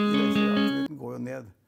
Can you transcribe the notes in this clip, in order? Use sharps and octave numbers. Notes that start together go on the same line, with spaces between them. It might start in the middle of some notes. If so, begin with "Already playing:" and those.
Already playing: G#3
C#4
G#3
C#4